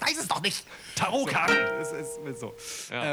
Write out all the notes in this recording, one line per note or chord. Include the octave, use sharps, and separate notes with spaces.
A#4 E5 G5 A#5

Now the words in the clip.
weiß es doch nicht. Tarotkarten. So, es ist, ist so. Ja.